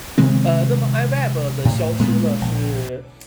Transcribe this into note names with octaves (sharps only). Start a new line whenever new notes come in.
C3 D#3 G#3 C4
A2
A#2 G#3 A3 B3
A#1